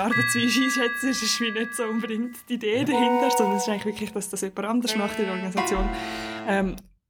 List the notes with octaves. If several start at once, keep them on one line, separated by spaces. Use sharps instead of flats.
D6 G#6 B6
B4 F#5 A#5
A3
A2 F4 F#4 B5